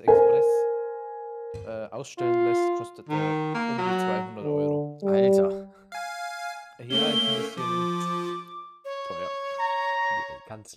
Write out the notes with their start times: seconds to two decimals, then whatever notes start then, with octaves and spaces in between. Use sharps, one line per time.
0.08 A#4 C5 G#5
2.18 F4
3.09 D#3
3.54 A#3
3.78 F#3
4.43 D3
5.03 G3
5.92 F5 G#5
6.90 A3 A#3 C#4 G7
7.57 F3 D6
8.85 C#5
9.60 A#5